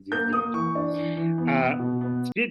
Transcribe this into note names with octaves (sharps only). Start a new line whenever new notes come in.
A#3 G6
A#3 D#6
E3 C#6
D4
E3
E3
B3
B3
B2
B3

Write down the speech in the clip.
здесь деньги. А теперь